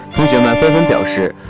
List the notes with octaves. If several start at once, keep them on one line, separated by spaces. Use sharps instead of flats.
D4 F5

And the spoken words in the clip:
同学们纷纷表示，